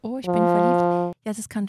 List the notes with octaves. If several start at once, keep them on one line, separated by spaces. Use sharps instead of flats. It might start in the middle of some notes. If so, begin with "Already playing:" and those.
F3